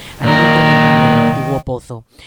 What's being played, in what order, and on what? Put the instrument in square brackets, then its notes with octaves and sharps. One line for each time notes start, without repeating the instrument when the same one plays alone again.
[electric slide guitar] A#2 F#3 A#4 [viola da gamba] D#3